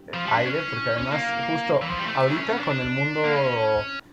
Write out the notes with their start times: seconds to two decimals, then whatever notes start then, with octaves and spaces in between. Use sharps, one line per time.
0.14 F3
0.25 G3
0.35 D4
0.46 C#4
0.98 C#4
1.10 A#3
1.82 E3
1.90 F3
1.98 G3
2.06 A3
2.29 D4
2.38 C#4
2.49 C#4
2.59 D4
2.70 D4
3.24 A#3
3.34 C#4